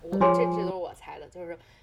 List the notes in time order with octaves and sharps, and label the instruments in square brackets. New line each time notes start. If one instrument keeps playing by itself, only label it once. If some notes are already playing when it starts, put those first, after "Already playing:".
[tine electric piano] G3
[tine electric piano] F3 [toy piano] G#4 C#5 G#5 C6